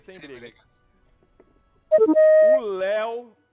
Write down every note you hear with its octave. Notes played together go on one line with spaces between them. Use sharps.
D#5
A4
D#4
D#5